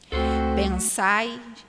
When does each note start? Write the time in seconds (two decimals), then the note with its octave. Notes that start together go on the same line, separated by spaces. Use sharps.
0.12 C#2 A3 C4 F#4 A4 C5